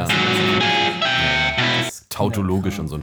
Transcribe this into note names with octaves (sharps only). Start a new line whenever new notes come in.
G#2 F#3
F3 G#4
E5 G5
B2 E4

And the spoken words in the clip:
das, sind, das sind für mich das, Ja, ja. das Tautologisch und so ein.